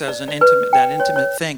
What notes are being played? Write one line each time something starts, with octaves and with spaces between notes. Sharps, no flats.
D5
D5
B4
G5
C#5
C#5